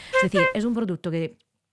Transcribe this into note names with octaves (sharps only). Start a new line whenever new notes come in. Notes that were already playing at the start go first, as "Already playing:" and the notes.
C5
D5
C5